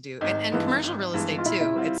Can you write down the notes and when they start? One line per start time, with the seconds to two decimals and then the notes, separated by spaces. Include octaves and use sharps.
0.21 G#1 D#4
0.52 G2 E3 G#3 B3
0.84 G#1
1.14 G2 E3 G#3 B3
1.38 F4
1.45 A#2 E4
1.61 E4
1.76 G3 C4 F4